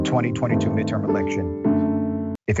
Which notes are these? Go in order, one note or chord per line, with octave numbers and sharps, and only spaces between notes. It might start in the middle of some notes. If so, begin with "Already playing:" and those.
Already playing: D#3 G3 C4 D#4
G2 D#3 A3 C4 G4
G3 D4 A4
F#2 D3 A3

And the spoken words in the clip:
2022 midterm election if